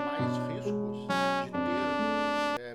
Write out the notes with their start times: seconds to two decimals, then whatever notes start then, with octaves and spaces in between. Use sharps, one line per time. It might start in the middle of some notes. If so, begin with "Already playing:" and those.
Already playing: C#4 D4
0.19 B2
0.65 G#3
1.09 F#3 C#4
1.54 F2 D4
1.99 A3